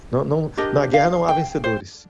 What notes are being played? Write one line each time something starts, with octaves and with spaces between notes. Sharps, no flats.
D4 G4 A#4 D#5
F5
G5
C5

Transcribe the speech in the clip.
Não, não, na guerra não há vencedores.